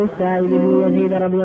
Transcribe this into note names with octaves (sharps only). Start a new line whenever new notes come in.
C4 D4 C5